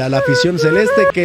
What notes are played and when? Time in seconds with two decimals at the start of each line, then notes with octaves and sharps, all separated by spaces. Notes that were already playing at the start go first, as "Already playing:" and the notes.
0.13 C#5
0.25 B4
0.58 A#4
0.74 B4
0.85 B4
0.90 C#5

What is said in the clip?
a la afición celeste que